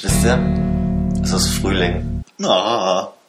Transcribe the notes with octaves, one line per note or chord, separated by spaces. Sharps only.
D1 D#2 F#3